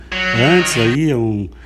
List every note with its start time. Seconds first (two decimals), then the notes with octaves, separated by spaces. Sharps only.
0.12 F#3
0.35 F#3
0.59 D#3
0.72 D#3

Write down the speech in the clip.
antes aí, um,